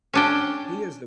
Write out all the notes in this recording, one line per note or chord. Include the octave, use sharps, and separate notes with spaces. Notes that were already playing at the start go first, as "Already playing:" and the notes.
C#4 D4 G5